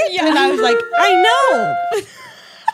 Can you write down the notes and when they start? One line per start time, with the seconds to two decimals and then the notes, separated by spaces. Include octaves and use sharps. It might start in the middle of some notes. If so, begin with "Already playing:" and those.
0.21 D#4
0.39 F#4
0.57 A4
0.69 A#4
0.93 F5
1.10 F#5
1.29 F5
1.41 C5
1.53 F5